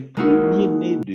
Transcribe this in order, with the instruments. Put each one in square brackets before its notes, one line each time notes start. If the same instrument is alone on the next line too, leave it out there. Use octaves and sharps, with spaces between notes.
[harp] G#3 A#3 D#4 E4 F#4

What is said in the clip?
premiers-nés de